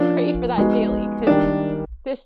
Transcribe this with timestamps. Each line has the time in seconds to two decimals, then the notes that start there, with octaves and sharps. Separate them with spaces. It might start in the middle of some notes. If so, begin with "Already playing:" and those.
Already playing: F3 A#3 C#4 D4 F4
0.58 G#3 B3 D#4 F#4
1.27 D#3 G3 A#3 D4